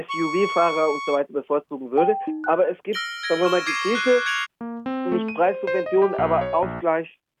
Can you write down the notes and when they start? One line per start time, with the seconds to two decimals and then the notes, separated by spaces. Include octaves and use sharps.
0.10 C#6
1.98 G5
2.27 D#4
2.44 F#6
2.93 E6 F6 A#6 D7 F#7 G7
3.23 G#6 A#6 D7
3.43 C#6 F6 E7 G7
3.66 D6 G#6 C7 D7 D#7
3.95 F#6 D#7
4.26 G#6 C#7 D7 F7 F#7
4.61 A#3
4.86 C4
5.12 A3
5.28 D#7
5.45 C5
5.67 C5
5.86 D#5
6.02 G4
6.18 B1
6.41 C#5
6.62 A#1